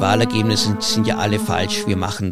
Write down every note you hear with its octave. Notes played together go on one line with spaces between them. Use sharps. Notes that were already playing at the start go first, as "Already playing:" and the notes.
Already playing: B3
A3
G#3